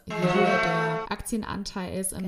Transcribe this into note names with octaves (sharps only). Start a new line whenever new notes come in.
G#3
F3
F#4
A3
A3